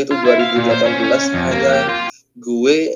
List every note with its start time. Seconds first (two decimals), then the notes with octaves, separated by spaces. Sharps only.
0.12 F4
0.25 E4
0.41 F5
0.56 A#2
0.71 C5
0.86 C#4
1.04 C#4
1.34 F2
1.51 A#3
1.73 G4
1.89 F4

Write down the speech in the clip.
itu 2018 hanya gue